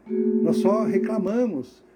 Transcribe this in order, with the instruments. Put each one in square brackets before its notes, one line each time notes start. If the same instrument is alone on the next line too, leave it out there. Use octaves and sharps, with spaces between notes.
[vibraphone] A3 A#3 F#4 G#4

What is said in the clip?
Nós só reclamamos